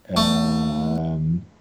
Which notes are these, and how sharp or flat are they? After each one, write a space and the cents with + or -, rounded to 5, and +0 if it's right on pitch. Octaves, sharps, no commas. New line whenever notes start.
A3 +20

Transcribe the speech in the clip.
Uh,